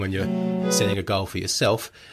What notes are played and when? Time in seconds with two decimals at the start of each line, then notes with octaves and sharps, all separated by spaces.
0.15 C3 F#3 A3
0.59 G3 G#4 B4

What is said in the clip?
when you're setting a goal for yourself,